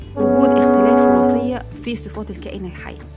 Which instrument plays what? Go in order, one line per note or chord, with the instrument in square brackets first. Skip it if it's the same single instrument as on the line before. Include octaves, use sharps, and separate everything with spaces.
[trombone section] B3 C#4 G#4